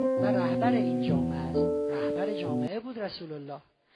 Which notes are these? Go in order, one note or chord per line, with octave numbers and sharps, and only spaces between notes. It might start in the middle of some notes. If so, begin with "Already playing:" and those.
Already playing: C4 C5
B2
B2
E2
D4 A4
D4
B2